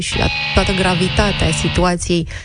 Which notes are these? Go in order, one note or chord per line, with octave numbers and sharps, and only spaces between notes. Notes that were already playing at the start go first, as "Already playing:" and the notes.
D2 G#5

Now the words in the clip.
și la toată gravitatea situației